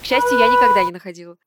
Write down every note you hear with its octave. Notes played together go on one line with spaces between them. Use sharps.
B4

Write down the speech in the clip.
К счастью, я никогда не находила.